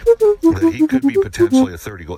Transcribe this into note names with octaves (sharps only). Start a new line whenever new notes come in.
A#4
A4
G#4
E4
E4
D#4
C4
C#4
G4
F4
C4